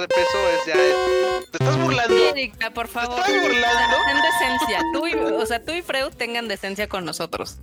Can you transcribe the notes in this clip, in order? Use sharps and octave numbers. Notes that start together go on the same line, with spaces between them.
C5 A#5
F#4 C5
C3
F#4 A#4
D4 G4 C5 A6 C#7
F5 A#5 C6
E4
A4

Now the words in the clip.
de peso es ya es... ¿Te estás burlando? Erika, por ¿Te favor. estás burlando? O sea, ten decencia. Tú y, o sea, tú y Freud tengan decencia con nosotros.